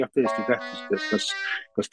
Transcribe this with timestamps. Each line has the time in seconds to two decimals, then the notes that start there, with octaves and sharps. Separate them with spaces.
0.24 A#3 C#5 E5 G5 A#5 C#6
0.59 B3
0.95 D#4
1.30 G4